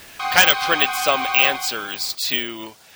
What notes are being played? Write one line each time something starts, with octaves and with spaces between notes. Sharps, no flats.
F#5 G5 C6 C#6 D#6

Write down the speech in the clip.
kind of printed some answers to